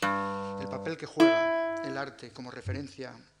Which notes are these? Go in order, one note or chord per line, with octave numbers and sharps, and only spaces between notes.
G2
E4